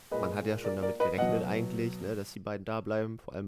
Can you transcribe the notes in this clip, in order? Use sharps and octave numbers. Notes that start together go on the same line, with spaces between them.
A#2 G#3 B4 D#5
A#4 D5
A#4 D5
B4 D#5
B2 F#3 D#5 F#5